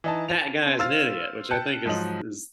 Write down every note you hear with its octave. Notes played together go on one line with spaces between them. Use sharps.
E3 D#4 A5
F7
C4
C5 F5 E6 F6 A6
G5 A5 F#6 G6 C#7
G#2 F3 F#3 D#5 F#7